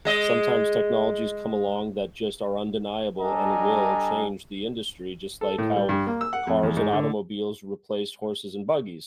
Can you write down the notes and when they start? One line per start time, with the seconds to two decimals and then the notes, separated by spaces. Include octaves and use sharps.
0.05 G#3 D#5
3.21 G3 D4 A4 D#5 G#5 A#5
5.41 A4
5.58 A2
5.76 G3
5.89 G2
6.07 A#3
6.21 E6
6.33 F#5
6.47 F2
6.63 E2
6.77 G#2
6.93 D3